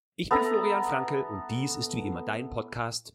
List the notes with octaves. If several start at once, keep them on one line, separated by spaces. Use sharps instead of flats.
B3 A4 E5 A#5